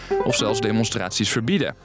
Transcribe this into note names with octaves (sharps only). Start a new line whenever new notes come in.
G4
B4
D5
C#4
G4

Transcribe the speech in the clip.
Of zelfs demonstraties verbieden.